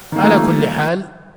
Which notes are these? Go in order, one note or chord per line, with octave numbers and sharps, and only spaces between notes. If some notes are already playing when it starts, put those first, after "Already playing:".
D#3 F3 G3 A3 A#3